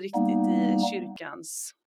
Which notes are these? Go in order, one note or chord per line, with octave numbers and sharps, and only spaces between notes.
G3 A#3 B3 D#4